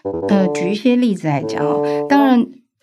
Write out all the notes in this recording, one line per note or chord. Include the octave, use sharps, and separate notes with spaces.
G2
E2
G2
A2
D3
A2
D3
G3
A3